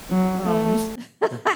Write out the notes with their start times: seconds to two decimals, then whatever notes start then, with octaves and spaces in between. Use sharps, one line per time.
0.10 F#3
0.45 A3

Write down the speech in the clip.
phones.